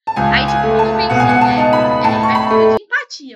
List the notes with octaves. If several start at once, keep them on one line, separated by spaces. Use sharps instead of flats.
A5
C#2 G#5
G#5
A3
A5
B2 F#5
G#5
F#5
A5
D#4
B5
A2 A5
C#6
B5
A3